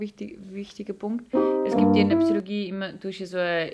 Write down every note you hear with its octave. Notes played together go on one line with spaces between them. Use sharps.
C4 D#4 G4
G2 A#3
E4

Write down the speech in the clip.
wichtig, wichtiger Punkt, es gibt ja in der Psychologie immer, du hast ja so eine